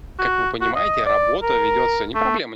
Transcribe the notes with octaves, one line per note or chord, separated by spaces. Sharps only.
F#4
F#4
D#5
D5
A#4
A3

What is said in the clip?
как вы понимаете, работа ведется не проблема.